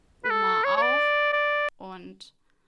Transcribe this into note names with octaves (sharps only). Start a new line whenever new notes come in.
B4
A4
C#5
C#5
D5
D5